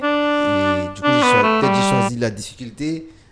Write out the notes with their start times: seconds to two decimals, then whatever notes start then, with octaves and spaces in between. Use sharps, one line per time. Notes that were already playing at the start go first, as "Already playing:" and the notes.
0.03 D4
1.03 D4
1.23 B3
1.43 A3
1.62 G3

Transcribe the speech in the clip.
Et du coup, peut-être j'ai choisi la difficulté,